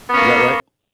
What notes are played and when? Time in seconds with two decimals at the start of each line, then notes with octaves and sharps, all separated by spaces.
0.09 B3
0.13 C#4
0.18 A#3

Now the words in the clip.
Is that right?